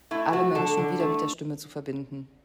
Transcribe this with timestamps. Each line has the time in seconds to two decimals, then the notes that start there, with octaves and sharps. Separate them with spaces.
0.11 A3 E4
0.33 A3 F#4
0.55 D3 A4
0.77 D3
1.00 A3